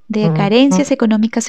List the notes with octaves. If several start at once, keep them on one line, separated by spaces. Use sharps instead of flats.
E3
D#3
F#3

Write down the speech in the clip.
de carencias económicas